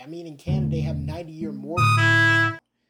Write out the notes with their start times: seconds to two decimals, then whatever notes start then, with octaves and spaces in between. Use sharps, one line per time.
0.47 E1 D3 A3
1.41 G#3
1.77 A2 D3 D#6
1.97 E4